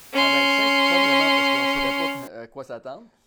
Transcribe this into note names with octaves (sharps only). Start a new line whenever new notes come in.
C#4 C6